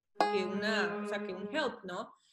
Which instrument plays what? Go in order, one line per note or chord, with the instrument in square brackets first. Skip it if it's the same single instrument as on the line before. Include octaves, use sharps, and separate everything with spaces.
[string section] G#3 [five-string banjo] G#4